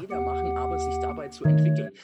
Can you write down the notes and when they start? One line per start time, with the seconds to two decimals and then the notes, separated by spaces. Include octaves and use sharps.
0.11 D#2 G4 F#5
1.45 D#3 A3 C#5